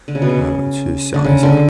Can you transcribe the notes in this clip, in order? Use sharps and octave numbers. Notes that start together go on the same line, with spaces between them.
D3
C#3
B2
C#3
D3
C#3
D3